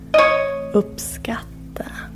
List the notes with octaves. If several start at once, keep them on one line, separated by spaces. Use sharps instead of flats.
C#5 D#5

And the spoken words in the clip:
Uppskatta